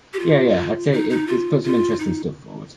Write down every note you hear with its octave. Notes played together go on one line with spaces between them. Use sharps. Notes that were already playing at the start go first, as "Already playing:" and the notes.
G4
F4
D#4
D#4
F4
F4
D#4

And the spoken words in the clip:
Yeah, yeah, I'd say it, it's put some interesting stuff forward.